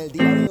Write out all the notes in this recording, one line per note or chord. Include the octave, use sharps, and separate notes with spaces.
A2 E3 A3 C4